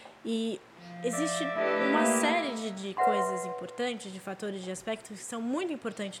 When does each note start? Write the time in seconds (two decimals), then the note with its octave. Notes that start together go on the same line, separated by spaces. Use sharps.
0.78 F3
1.13 D5 E5
1.56 A3 D4 E4 G4 B4 D#5 E5
1.90 A#3
2.97 B4 C#5 E5 F#5 C6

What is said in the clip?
E existe uma série de, de coisas importantes, de fatores, de aspectos que são muito importantes